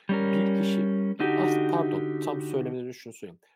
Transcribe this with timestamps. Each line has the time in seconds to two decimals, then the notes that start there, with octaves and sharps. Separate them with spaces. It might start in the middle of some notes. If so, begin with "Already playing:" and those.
0.09 G3 C#4 A#4
1.20 D3 D#4 F#4 G4